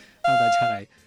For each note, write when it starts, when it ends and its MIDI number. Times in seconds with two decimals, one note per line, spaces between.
0.25 0.73 77